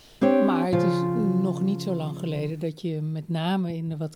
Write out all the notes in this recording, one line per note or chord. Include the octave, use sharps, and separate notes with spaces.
C4 D4 G4 C#5
C#3 F3 F4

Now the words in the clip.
Maar het is nog niet zo lang geleden dat je met name in de wat